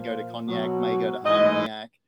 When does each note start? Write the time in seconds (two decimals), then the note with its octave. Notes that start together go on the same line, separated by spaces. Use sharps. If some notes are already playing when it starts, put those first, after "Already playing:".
Already playing: A#2 F3
0.47 B2 F#3
1.23 G#2 E3 D#5